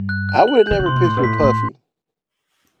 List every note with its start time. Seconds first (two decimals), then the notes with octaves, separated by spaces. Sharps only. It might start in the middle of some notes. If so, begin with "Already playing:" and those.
Already playing: G2
0.09 F#6
0.29 F#6
0.48 F#7
0.67 E3 G6
0.79 D3
0.86 C3 C6
0.96 B2
1.05 A2 C6
1.17 B2
1.24 A2 B6
1.43 A2 C6